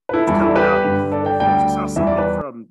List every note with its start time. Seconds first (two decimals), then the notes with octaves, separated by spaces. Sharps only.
0.09 B4
0.14 E4 A4
0.27 E2 E3 G3 E4 A4
0.42 E4 A4
0.49 D5
0.56 G4 B4
0.84 G2 D3 G3
1.12 A4 D5
1.26 D5 G5
1.40 D2 D3 G3 D5 G5
1.96 E2 E3 G3 E5
2.07 D5
2.18 B4